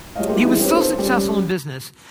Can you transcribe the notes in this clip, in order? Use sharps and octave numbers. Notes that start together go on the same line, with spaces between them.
F3 G3 G#3 C#5 D#5 F5
A#3 E4 F4 G4
E3 G3 G#3 B3 D#4 E4
C4 C#4 G4 B4 C#5
A#3 C4 D#4 F4 A4 C5
G3 C#4